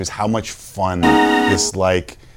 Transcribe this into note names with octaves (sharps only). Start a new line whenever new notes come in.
G#3 A#3 B3 C#4 D#4 G#4 F#5 A#5